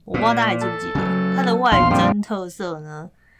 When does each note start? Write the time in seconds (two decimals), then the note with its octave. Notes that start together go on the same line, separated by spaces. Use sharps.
0.14 A#2
0.61 A4
0.95 C#3 F#3
1.71 A#1 E2 F5 C6
1.91 F2 A#2 D3 F3 G3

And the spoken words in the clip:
我不知道大家还记不记得他的外征特色呢？